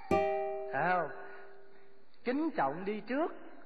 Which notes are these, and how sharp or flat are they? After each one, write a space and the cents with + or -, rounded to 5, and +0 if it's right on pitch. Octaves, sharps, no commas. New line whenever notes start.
G4 +5 D#5 +20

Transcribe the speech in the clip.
phải không? Kính trọng đi trước,